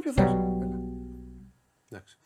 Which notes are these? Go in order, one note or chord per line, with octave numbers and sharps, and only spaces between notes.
B1 B2 F#3 G3